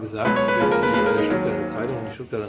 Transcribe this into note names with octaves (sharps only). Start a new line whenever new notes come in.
C#2 B2 F#3 B4
C#5
B4
D#2 C#3 F3 G#3 B4
A#4
B4
D#2 C#3 G#3 B4
A#4
D#4
D#2 D#3 F#3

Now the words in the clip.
gesagt, dass die äh, Stuttgarter Zeitung und die Stuttgarter